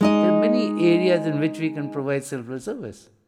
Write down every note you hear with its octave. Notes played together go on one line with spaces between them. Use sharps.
G#3 D#4 D#5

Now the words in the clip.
There are many areas in which we can provide selfless service.